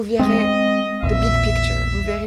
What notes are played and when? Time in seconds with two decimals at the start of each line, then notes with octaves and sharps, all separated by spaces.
0.19 G#3 C4 D#5
1.03 A#1 E2 A#2 E5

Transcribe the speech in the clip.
verrez the big picture, vous verrez